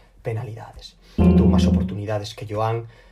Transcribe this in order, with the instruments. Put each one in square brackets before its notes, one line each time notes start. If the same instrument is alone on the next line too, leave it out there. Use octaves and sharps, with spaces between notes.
[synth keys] E2 F3 [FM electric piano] F#3 G#3